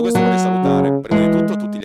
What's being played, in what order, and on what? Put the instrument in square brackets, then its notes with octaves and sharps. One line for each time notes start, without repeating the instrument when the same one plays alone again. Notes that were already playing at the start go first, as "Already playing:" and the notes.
Already playing: [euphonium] A#3
[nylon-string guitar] F#3
[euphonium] C#3
[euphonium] E3 [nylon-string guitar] G#3